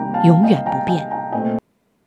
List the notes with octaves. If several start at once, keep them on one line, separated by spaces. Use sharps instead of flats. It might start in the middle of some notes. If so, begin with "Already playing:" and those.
Already playing: C3 D#3 G3 A#3 G5 A#5
F5 A5
D#5 G5
G5 A#5
D#5 G5
G5 A#5
A#2 A3 C4 D#5 G5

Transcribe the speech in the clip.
永远不变。